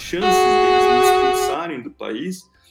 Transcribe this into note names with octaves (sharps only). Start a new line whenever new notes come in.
F#4 G#4